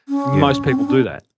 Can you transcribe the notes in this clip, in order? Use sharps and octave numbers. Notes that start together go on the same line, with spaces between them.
C#4
C4
C#4
D4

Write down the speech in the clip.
Yeah. most people do that.